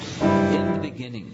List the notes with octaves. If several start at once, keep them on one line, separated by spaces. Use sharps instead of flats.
F#1 G2 G3 E4